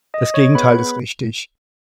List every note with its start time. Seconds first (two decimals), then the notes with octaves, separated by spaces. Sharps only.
0.14 D#5 D#6
0.34 C#5 C#6
0.55 B3 G#4 B4 B5